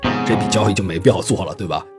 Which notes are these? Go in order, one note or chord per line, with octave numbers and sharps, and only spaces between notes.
G#2 C3 D#3 F3 B3 C4
F2 C3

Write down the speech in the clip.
这笔交易就没必要做了，对吧？